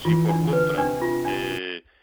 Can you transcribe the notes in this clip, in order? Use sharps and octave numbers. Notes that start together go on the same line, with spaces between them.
E3 F4
D4
D3
B4
C3 D4
F4
D4